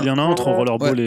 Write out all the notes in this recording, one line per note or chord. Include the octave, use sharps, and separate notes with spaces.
F3
B2
F#3